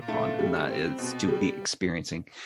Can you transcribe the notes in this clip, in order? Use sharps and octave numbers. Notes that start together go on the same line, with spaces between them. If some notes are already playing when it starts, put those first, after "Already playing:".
Already playing: A#2
A3
G3
C4
B2
G3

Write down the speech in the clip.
upon, and that is to be experiencing